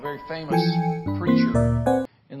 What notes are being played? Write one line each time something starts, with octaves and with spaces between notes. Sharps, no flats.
B5
E3 F3 A4 G5 G#5 C#7
G2 D4 B5
E3 A#3 C4 C6 F#6 B6
D2 A#2 A#4 D5 E5
C4 B4 C5 D5 F#5 G#5